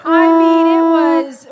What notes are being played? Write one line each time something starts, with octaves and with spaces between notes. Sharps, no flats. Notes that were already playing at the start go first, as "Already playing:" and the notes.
E4